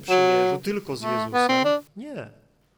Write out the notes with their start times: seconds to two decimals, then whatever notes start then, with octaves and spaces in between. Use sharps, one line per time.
0.10 F#3
1.03 A3
1.34 B3
1.49 C4
1.65 D4